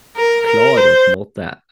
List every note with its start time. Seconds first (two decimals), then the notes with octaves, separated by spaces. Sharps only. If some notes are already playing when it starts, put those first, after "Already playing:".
0.16 A#4
0.47 A#4
0.77 C5